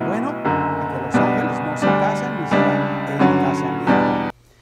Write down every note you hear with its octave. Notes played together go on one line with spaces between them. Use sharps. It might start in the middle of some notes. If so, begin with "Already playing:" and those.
Already playing: B1 A2 F#3 B3 E4
F#1 F#2 D3
B1 B2 G3 B3 D4
D2 D3 G3 D4
C#2 C#3 G3 D4
G2 D3 F#3 C#4
E2 B2 G3 D4